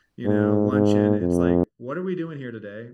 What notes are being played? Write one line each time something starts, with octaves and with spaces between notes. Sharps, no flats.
G#2
G#2
F2